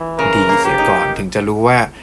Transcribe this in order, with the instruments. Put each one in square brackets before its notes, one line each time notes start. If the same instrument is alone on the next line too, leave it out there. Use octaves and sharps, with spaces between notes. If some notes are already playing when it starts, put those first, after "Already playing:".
Already playing: [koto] E3
[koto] C#3 [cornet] A#4
[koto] A#3
[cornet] G4
[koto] D#4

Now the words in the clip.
ดีเสียก่อน ถึงจะรู้ว่า